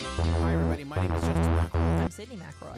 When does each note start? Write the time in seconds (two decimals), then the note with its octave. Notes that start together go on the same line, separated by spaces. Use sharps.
0.18 E2
0.96 F#2
1.09 E2
1.22 E2
1.35 E2
1.74 E2